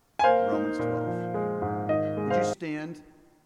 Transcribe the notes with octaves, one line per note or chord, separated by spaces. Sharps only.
G#5
A#3 C5 F5
D#4
A#2
F3
G#3
G#2
D#3 D#5
G#3
C5 F5